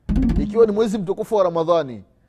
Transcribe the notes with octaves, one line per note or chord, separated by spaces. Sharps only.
G#3
C4
A#3
F4
G#3